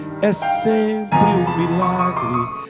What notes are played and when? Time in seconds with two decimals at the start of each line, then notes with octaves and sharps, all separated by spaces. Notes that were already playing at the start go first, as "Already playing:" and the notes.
Already playing: G2 D#3 G3
0.42 F5 G5
1.12 E2 C3 F3 G#3 G#5 A#5
1.47 A5 B5
1.81 B5 C#6
1.99 C#6 D#6
2.17 C6 D6
2.34 C#6 D#6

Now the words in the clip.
é sempre um milagre.